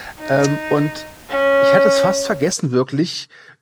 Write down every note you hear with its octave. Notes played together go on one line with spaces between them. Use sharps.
D#4
C#4